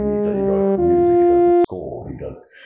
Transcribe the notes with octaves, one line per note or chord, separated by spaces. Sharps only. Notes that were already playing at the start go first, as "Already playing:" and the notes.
Already playing: G#3
G3
F4